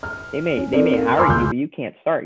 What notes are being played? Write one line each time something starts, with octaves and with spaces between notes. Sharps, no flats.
F6
C#4
C4 D#4 A4 A#4 D5
A#4 F5
G#5 B5 C6 D6 E6 F6
C#2 F4 G6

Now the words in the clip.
They may they may hire you, but you can't start.